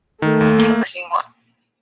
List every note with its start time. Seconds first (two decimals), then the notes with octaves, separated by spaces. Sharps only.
0.22 D#3 A3
0.41 D#2
0.59 A#3